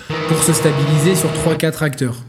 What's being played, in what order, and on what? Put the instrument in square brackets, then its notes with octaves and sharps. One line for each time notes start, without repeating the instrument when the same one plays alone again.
[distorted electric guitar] D#3 E3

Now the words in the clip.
pour se stabiliser sur 3-4 acteurs.